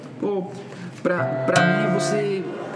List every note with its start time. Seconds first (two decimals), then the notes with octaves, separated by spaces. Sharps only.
1.18 C3 E5
1.56 D3 F3 F#6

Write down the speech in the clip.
Pô, pra, pra mim é você